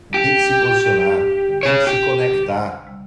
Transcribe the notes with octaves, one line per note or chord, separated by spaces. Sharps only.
G4
G#4 C#5
G4